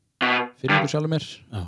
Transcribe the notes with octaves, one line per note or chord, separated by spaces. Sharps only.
B2
G2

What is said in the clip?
finna út úr sjálfur mér Já.